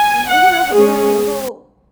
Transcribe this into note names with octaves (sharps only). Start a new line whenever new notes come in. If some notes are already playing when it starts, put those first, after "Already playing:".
Already playing: G#5
F#5
G#3 C#4 G#4